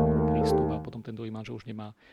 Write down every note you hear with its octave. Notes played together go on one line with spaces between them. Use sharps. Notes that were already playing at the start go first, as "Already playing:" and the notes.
Already playing: D#2 D#3 A3
A#4
A4
G4